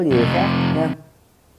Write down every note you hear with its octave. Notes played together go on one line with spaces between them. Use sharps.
F2 C3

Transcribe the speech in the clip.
gì khác nha